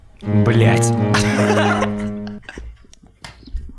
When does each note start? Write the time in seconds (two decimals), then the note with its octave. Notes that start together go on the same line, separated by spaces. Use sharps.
0.24 G#2
0.61 A#2
0.98 G#2
1.36 G#2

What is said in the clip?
Блять.